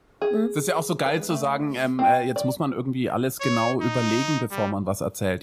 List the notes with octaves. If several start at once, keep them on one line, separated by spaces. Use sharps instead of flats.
G#4
B4
A3
C4
D5
C#5
D#4
G3